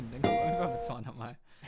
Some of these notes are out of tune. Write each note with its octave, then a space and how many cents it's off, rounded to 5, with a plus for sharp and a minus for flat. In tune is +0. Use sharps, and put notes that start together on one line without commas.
A#4 +25 F5 -5